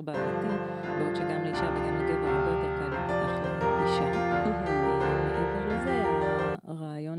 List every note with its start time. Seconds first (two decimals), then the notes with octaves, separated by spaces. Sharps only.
0.14 G2 D3 F3 C5
0.49 C5
0.83 G2 D3 F3 F4
1.18 F4
1.53 D2 C3 F3 D4
1.76 F4
2.00 G4
2.22 D2 C3 F3
2.92 F2 C3 F3 C5
3.09 D5
3.27 C5
3.44 C5
3.61 F2 C3 F3 A#4
3.78 G4
3.96 F4
4.13 F4
4.31 D2 D3 F3 F4
4.66 G4
4.83 A#4
5.00 D2 D3 F3 C5
5.34 A#4
5.70 F2 F4
5.74 F3
5.87 G4
6.04 A#4
6.21 D5
6.39 F3 C5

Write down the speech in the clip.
בעייתי, בעוד שגם לאישה וגם לגבר הרבה יותר קל להיפתח לאישה. אה, מעבר לזה, הרעיון